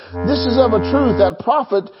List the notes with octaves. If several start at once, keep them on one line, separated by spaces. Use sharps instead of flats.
F2